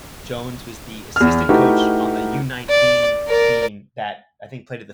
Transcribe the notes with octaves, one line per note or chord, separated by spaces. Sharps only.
E2 F6
A3 D#4 E4 F#4 G4 B4
D5
A#4 D5